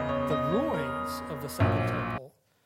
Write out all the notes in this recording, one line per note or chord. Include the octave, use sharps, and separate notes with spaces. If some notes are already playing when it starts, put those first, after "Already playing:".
Already playing: F#1 E2 C#3 D#5
C#5
D#5
C#5
A#4
A#1 A#2 F#3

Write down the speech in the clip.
the ruins of the second temple